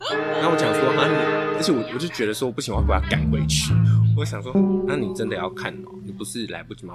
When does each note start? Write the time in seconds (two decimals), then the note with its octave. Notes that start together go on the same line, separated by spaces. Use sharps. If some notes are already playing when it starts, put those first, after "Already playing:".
0.11 D3 D#3 G#3 A4
2.74 C#2 G2
3.12 D2 D#3 F3 A3
3.70 A2 E3
4.55 G3 F#4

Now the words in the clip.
然后我讲说，哈你，而且我我就觉得说我不行，我要把他赶回去。我想说，那你真的要看哦，你不是来不及吗？